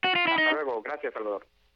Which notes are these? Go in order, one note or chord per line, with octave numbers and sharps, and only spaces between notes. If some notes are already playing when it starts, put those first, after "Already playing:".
F#4
F4
E4
D#4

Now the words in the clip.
Hasta luego, gracias, Salvador.